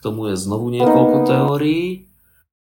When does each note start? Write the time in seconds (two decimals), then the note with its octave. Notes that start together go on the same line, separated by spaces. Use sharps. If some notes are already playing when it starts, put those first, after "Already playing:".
0.80 B3
0.83 A#3
0.86 D#4